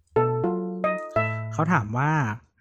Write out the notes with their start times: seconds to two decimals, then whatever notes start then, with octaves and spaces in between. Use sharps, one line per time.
0.16 B2 A4
0.44 F#3 F4
0.84 D#5
1.16 A2 E5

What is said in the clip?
เขาถามว่า